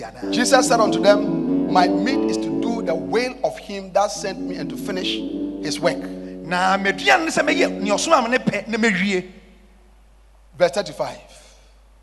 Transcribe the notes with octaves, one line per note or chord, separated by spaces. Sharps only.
G2
G2
E2
A2
F#2
E2
F#2
G2
A2
F#2
E2
F#2
E2
F#2
A2
F#2
G2
G2
F#2
F#2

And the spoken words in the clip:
anaa Jesus said unto them, My meat is to do the will of him that sent me and to finish his work. na m'aduane no sɛ mɛyɛ nea ɔsoma me ne pɛ na mɛwie Verse 35.